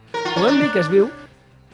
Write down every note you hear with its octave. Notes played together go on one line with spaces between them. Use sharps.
A#4
F4
C#4
D4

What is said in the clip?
Podem dir que és viu.